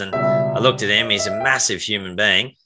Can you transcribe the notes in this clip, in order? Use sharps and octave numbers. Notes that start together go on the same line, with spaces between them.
C#2 B2 G3 E5
D#5
E5
G5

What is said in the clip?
And I looked at him. He's a massive human being.